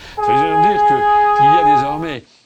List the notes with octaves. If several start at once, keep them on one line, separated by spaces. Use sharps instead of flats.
G#4 G#5